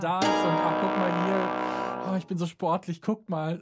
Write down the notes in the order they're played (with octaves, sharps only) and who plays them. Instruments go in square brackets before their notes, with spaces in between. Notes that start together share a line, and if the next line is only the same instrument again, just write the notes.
[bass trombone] B1 [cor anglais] G3 [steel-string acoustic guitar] D#4 [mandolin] G#4 A#4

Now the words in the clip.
da ist und ach, guck mal hier, ah, ich bin so sportlich, guck mal.